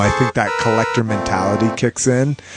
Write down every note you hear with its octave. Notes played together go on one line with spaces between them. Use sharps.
G#4 A4 C5 A5 C#6
A#4 B4 E6
A#2 A3 C4